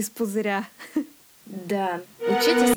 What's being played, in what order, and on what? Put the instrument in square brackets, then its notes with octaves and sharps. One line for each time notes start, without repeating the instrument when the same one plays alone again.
[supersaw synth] B3 [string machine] A#4 F#5